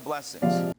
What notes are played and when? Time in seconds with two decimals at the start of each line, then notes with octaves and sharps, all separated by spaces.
0.42 C3 F3 G#3 D5 F5